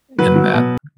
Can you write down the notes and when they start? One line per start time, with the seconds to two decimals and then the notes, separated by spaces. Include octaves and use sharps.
0.18 F#3 B4
0.35 F#3
0.53 B2